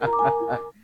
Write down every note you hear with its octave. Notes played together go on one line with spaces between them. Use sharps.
A#4
A#5
D6
G#5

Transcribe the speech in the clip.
a